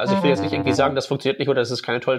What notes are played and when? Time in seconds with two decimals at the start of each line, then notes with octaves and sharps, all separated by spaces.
0.07 G3
0.21 F3
0.36 G2
0.50 G2
0.64 G2
0.76 F2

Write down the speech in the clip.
Also ich will jetzt nicht irgendwie sagen, das funktioniert nicht oder das ist keine tolle